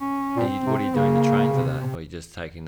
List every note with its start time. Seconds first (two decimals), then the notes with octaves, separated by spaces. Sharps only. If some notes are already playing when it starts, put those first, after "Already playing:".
Already playing: C#4
0.36 A#2 C4
0.67 C3
0.95 C#3 A#3
1.54 C3